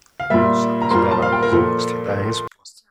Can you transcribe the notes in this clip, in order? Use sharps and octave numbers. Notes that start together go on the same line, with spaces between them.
F5
A#2 G3 A#3 E5
A#5
A#2 G3 A#3 C6
A5
F5
G5
A#4
A#2 F3 A#3 A4